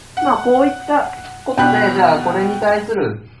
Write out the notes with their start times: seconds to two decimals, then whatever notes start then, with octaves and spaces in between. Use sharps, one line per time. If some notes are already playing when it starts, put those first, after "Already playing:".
0.17 F#5
1.58 B2 G5 B5 F#6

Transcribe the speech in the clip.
まあこういったことで、じゃあこれに対する、